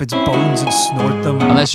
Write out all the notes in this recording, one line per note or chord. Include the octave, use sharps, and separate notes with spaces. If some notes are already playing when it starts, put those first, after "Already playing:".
C4 C#4 E4
D#3 G#3 E4 F#4
G#5
G#2 G#3
E2 B3 C#4 F#5